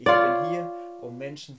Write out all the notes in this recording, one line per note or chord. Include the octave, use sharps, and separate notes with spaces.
F4 C#5 D5